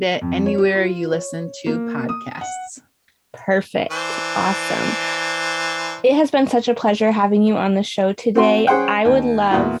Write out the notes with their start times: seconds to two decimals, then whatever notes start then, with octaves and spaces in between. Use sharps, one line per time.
0.22 F2
0.46 C#5
0.58 G4
0.75 F4
1.11 C#5
1.66 A#3
2.09 D#6
2.41 F#5
3.91 E3 D4 C5
8.35 C4 F#4 C6
8.67 C#4 G#4 C5 F#5 G5
9.05 D#2
9.51 E2 A#2 F#4